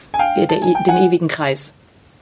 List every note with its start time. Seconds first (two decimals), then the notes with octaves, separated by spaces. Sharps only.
0.14 G#5
0.19 F5 G5
0.49 A5
0.62 G#5
0.75 G5
0.89 F#5 G#5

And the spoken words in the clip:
äh, den ewigen Kreis.